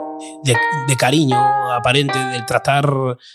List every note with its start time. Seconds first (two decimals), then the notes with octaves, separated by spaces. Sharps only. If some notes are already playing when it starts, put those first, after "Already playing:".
Already playing: C3 D#3
0.54 A#4
1.31 G#4
2.09 G4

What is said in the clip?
de, cariño aparente del tratar,